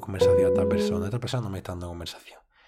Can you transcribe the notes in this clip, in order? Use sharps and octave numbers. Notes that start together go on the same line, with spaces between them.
F#2 B4
F#2
G#3
G#3